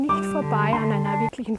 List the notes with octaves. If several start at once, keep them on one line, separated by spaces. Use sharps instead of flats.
G3 D6
D3
D3 C6
D4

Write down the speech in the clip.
nicht vorbei an einer wirklichen